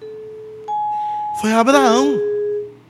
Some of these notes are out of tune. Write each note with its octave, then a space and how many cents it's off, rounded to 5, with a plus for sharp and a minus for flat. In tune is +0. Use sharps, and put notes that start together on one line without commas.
A4 -25
G#5 +20
G#4 -5